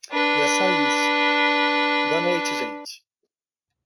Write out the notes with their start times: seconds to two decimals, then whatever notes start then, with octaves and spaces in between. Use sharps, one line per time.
0.12 D4 B4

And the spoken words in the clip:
E é só isso. Boa noite, gente.